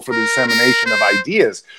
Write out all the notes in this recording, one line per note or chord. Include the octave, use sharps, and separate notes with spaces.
A#4
A#4
C5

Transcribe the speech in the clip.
for the dissemination of ideas.